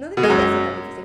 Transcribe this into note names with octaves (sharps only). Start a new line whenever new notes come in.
B2
G#3
F#2